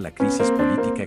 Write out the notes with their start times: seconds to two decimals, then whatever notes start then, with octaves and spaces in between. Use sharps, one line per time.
0.20 B3 C#4
0.39 A#3 C4
0.59 C4 D4
0.77 A#3 C4